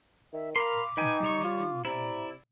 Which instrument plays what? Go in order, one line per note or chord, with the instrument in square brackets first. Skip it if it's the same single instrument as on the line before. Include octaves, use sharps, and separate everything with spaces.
[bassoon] D#3 [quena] E5
[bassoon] A#4 [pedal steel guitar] F5 B5 C6 [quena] D6
[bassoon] D#4 [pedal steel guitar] B4 G5 G#5
[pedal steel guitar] G3 C#5 C#6
[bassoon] F4
[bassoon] C3 [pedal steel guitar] E4 D5 [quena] A#5